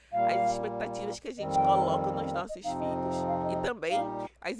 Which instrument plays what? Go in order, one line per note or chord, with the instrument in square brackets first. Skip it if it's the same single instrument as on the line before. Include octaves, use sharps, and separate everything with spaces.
[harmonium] A#2 G3 A#3 [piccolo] F5
[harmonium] F2 D#3 G3 C4 [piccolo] D#5
[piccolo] G5
F5
D#5
[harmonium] F2 C3 F3 C4 D#4 [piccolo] F5
[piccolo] D#5
F5
D#5
[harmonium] A#2 G3 D#4 G4 [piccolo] F5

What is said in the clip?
as expectativas que a gente coloca nos nossos filhos e também as